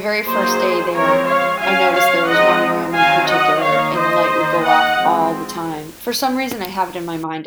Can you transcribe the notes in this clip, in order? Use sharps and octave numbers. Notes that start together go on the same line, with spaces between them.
F#3 A#3 D#4 G#4 C5
F3 G#3 C4 A#4 C#5
C#5 F5
F#3 C#4 F5 G#5
C#5 F5
F3 G#3 C4 D#4 D#5 F#5
D#3 F#3 C4 F5 G#5
D#5 F#5
D#3 A#3 D#4 C#5 F5
C5 D#5
D#3 A#3 D#4
D#5 F#5
F3 G#3 C4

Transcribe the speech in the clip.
very first day there, I noticed there was one room in particular and the light would go off all the time. For some reason, I have it in my mind